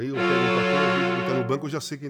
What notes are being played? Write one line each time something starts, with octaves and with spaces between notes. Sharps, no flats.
F#3 F4 F#4 A4 C#5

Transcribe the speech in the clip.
Aí eu pego um papel, eu vejo quem tá no banco, eu já sei quem